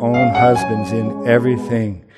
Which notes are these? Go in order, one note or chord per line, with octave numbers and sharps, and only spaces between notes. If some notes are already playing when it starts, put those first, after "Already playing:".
Already playing: G#3
C#4 F5
F#5
F#3
G#5
C#4
G#3
B3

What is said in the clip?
own husbands in everything.